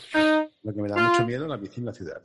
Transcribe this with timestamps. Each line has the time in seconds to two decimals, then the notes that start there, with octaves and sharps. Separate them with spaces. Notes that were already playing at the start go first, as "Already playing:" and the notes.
0.14 D#4
0.96 F4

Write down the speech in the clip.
Lo que me da mucho miedo la bici en la ciudad.